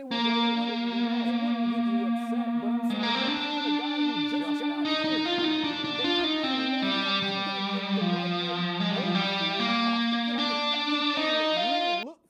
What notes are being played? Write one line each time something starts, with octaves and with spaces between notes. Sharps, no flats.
A#3
G#3
A#3
C4
D4
D#4
D#4
F4
F4
D#4
D4
D4
F4
D#4
C4
G3
G3
F3
G#3
G3
F3
G3
A#3
D4
D#4
F4